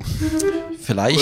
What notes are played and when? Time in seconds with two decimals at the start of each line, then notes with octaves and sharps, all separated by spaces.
0.20 D#4
0.31 D#4
0.41 G4
0.52 E4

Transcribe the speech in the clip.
Vielleicht.